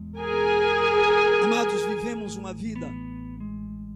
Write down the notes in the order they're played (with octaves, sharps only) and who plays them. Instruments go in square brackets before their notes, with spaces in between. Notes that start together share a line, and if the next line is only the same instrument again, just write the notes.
[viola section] G#4 A#4 G#5